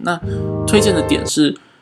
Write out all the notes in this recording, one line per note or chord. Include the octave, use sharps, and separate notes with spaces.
D#2 G#2 D#3 G4
A4 C5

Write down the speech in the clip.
那推荐的点是，